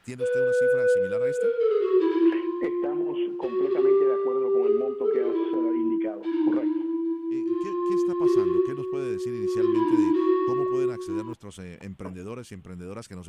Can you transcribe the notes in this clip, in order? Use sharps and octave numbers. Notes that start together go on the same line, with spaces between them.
B4
B4
B4
A#4
A4
G#4
F#4
E4
E4
F4
F#4
G4
F#4
G4
G#4
A4
G4
F4
E4
E4
D#4
D#4
E4
E4
F4
F#4
F4
F#4
F#4
F4
E4
D#4
E4
F#4
E4